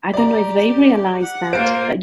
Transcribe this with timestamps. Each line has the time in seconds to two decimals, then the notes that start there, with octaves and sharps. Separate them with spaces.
0.14 G4 D5 A#5
1.21 F#5
1.53 A#3 F4 C5 F5 D7